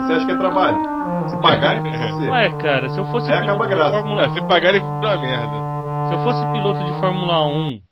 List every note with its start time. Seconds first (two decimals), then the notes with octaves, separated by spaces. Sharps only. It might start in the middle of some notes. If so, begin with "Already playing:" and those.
Already playing: C4
0.30 C4
0.49 D4
0.67 D#4
0.85 D4
1.04 F3
1.22 D#3
1.30 F3
1.38 D#3
2.51 D3
2.78 D3
3.06 D3
3.61 C3
3.80 D3
3.98 D3
4.16 D#3
4.35 F3
4.54 G3
4.71 D3
5.82 D3
6.92 D#3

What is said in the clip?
você acha que é trabalho. Se pagarem pra você. Ué, cara, se eu fosse Aí piloto acaba a graça. Fórmula Ah, se pagarem, vira merda. Se eu fosse piloto de Fórmula 1,